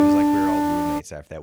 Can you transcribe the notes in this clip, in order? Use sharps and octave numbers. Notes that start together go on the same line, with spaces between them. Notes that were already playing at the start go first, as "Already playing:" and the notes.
Already playing: D4